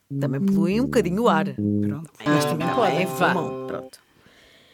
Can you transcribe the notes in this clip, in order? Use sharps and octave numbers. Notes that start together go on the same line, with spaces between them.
C#3
G3
D2
G3
G#2
D3
C3